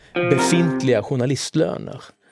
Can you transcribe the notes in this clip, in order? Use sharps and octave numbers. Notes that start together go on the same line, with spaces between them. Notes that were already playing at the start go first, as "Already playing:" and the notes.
F3
C3 A#4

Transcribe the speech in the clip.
befintliga journalistlöner